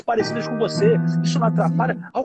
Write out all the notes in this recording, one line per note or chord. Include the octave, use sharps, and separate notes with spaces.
D#3 A#3 D#4 G4
E3 F3 B3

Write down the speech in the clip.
parecidas com você. Isso não atrapalha? Sim. Ao